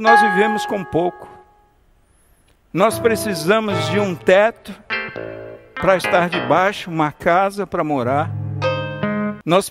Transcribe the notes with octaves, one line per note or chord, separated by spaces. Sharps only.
F#4 G#4 G#5
F2 A#2 G3 E4
A4
A2 C3 D#4 G4 A4
A3 A#3 G4 C5
A1
D3 C4
A#1 G#2 G#3 G4 G#4
B1 G#2 D#3 G3 D#5 E5
G#2 D3
D#4 C5
G#3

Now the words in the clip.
nós vivemos com pouco. Nós precisamos de um teto para estar debaixo, uma casa para morar. Nós